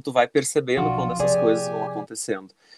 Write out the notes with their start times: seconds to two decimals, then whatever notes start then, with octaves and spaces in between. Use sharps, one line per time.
0.77 B1 F3 D4 F4 F#4
1.20 C3 G4 G#4 D5 G#5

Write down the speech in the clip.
tu vai percebendo quando essas coisas vão acontecendo.